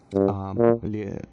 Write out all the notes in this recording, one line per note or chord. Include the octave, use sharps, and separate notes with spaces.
G2
A#2